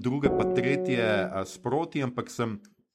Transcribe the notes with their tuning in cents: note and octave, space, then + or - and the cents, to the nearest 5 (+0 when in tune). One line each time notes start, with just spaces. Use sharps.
F#3 -10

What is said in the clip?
druge, pa tretje a, sproti, ampak sem